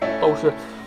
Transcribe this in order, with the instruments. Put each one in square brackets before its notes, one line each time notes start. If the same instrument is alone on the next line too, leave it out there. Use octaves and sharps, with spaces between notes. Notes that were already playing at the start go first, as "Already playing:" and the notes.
[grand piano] A3 C#4 E4 A4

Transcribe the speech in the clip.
都是。